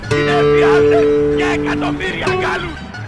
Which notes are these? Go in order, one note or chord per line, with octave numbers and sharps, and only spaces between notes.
D3
F#4